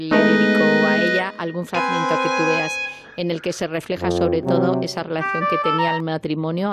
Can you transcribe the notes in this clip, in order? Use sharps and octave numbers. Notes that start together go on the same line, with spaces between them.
G#3 A3 B3 D#4 G#4 B4 D#5
C4 B4 C5 G#5
F2
C3 F#3
G4
D5
A4
A#5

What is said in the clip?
le dedicó a ella, algún fragmento que tú veas en el que se refleja sobre todo esa relación que tenía el matrimonio